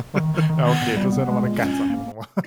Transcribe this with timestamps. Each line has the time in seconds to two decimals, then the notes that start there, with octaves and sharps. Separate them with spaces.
0.20 D#3
0.35 D#3
0.50 D#3
0.66 B3
0.81 A#2
0.97 G3
1.12 B3
1.28 G#3
1.43 A#2
1.58 C#4
1.73 C#4
1.90 A#3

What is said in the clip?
ja, okay, das ist ja nochmal eine ganz andere Nummer.